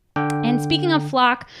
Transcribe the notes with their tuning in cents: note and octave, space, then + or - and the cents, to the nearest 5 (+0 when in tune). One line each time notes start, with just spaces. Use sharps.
D3 +5 G5 +0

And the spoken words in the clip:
And speaking of FLoC,